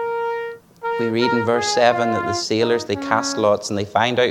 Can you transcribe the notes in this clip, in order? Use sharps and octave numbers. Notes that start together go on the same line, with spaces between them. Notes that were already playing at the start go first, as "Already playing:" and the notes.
Already playing: A#4
A#4
A#4
G#4
F4
D#4
C#4